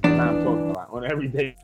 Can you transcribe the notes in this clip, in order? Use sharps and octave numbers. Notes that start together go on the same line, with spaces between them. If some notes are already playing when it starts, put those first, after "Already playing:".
E2 D4
E3
E3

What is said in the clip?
because now I'm talking a lot on an everyday.